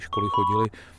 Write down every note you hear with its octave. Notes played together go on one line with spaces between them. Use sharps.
C#6
B5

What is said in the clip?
školy chodili.